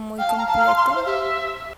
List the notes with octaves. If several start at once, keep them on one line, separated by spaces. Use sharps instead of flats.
F5 G5
A5
A#5
F5 A5
A#5
C6
C6
C5
G4 E5